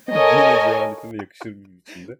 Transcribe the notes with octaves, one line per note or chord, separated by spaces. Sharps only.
A4 A#4 C#5 D#5 G#5